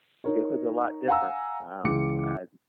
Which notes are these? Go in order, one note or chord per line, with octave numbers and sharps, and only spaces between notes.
D#4 A#4 C#5
F5 F#5 G#5 A#5 E6
C#2 E3 D6 C#7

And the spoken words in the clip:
it was a lot different. Um, I